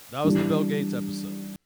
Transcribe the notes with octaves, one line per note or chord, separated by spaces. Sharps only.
E3 G3 D4